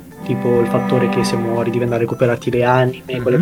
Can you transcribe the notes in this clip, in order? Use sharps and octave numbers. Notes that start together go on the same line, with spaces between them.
G3 B3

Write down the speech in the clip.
tipo il fattore che se muori devi andare a recuperarti le anime, quelle Mhm.